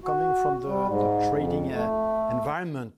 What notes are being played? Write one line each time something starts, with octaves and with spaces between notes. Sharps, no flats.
F#4
G3
G#2
F2
A3